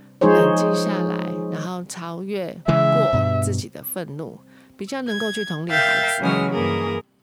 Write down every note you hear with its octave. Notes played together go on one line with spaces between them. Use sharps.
F3 G#3 D#4 G#4 C5 C#5
C#3 E3 G#3 E5
G2 B2
G#6
A#4 E5 F5 G5 G6 A6
C#3 E3 F#3 G#3 D#6 F6
G2 E3 A#3 G#4 A#4